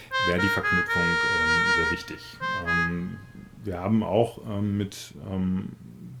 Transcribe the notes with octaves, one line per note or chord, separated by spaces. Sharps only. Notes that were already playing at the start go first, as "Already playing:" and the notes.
C5
A#4
G#4
A#4
C5
G#4